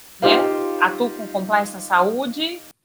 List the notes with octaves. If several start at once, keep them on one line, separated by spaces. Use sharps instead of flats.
D#4 F4 G4 C5 F5